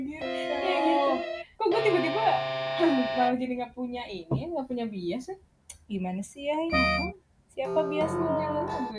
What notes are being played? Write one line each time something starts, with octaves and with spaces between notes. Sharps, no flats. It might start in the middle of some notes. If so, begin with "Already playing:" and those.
C4 F4 D#5 E5
C5 E5
D#2 F#3 D#5 F5 D7
C3 F3
F#1 F#5
C#2 B3 D4 A5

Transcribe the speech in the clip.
gitu. Ya gitu. Kok gue tiba-tiba malah jadi nggak punya ini, nggak punya bias ya? Gimana sih ya? Heeh. Siapa bias lo? Adalah